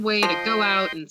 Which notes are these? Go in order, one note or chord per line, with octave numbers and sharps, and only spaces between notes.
F3 D#5 G5 C6